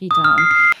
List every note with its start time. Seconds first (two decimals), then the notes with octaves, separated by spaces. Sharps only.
0.11 D#6
0.24 F6
0.38 C7
0.51 C7